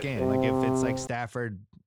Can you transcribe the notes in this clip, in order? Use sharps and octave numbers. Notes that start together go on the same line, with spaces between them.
C3